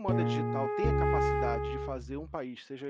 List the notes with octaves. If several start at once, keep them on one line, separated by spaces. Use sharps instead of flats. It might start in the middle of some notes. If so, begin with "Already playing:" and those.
A#2 G#4
C#2